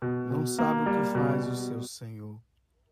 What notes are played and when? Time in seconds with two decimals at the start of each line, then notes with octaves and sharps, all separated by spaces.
0.02 B2
0.30 B2
0.58 A#3
0.86 G3
1.15 B2
1.43 B2